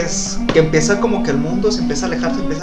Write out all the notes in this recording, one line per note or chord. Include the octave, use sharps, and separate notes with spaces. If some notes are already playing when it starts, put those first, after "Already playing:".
Already playing: G3
A#3
B3
B3
C#4